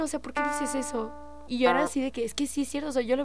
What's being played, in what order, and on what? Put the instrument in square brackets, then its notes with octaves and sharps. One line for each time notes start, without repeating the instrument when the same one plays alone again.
[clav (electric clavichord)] D4
F3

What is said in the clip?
O sea, ¿por qué dices eso? Y yo era así de que, es que sí es cierto, o sea, yo lo